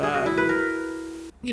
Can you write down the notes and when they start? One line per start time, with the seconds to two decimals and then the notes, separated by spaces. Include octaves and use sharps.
0.03 G#4
0.14 F#4
0.26 E4
0.38 B4
0.49 A#4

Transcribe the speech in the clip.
um, you